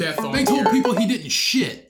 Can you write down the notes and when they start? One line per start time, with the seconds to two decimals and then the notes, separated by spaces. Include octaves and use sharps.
0.18 A3
0.47 G#4
0.66 A4
0.85 B4
0.97 E5